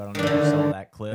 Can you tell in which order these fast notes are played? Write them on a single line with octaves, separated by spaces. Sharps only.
D#3 D4 A3 D3